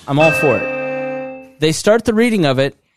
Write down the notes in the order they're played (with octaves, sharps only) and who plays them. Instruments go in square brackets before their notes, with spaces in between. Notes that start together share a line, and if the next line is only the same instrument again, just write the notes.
[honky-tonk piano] D2 D#5 G6 [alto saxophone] C4 [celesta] E7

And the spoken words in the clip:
I'm all for it. They start the reading of it.